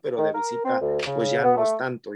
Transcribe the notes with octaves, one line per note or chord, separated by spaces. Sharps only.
D#3
A#4
C4
D2
C#3
B3
A3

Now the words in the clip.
pero de visita pues ya no es tanto.